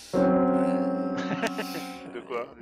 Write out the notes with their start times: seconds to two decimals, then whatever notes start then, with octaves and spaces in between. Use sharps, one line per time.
0.13 F#3 C4 C#4